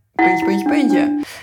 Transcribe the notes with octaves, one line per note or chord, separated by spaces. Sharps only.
E4 F#5
E4
D4
D4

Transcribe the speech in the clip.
puntje, puntje, puntje.